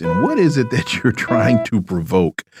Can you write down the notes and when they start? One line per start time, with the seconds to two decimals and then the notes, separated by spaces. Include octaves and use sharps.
0.04 B4
1.28 E4